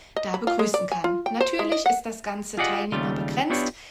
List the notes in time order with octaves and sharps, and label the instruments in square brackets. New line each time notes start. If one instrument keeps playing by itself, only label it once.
[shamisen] D#5
B5
F4
G#3
D5
G#5
F4
G5
C5
G#3
D#5
F#5
[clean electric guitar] F4 G4 G#4 D5 D#5 F#5
D#2 C#3 G3 A3 C4 F4
B3 D4 E4 F4 G4 C#5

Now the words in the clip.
da begrüßen kann. Natürlich ist das Ganze Teilnehmer begrenzt,